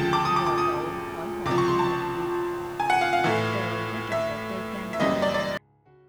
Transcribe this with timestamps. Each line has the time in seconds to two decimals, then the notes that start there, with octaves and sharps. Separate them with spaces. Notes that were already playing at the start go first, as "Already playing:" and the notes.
Already playing: D2 C#3 F3 G#3 G5 A5
0.13 D6
0.25 D#6
0.36 D6
0.46 D6
0.58 D#6
1.46 C#2 C3 F3 D6
1.58 C#6
1.68 C6
1.79 A5
2.80 G#5
2.90 F#5
3.01 F5
3.13 F5
3.24 A2 E3 A3
4.12 E5
4.93 E5
5.00 F#2 C#3 E3 G3 A#3 D#5
5.22 D5
5.34 D5